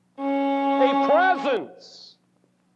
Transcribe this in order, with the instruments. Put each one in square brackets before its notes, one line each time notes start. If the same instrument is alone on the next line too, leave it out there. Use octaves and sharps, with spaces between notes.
[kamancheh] C#4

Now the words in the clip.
A presence